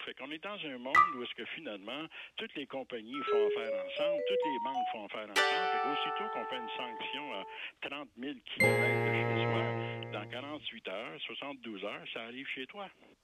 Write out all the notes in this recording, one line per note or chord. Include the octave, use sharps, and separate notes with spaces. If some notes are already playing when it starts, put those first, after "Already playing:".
D6 D#6 B6
E6
G#4
C#5
D5
B4
A#5
F#5
G4 A4 D5 F#5
A#2 G#4 C5 C7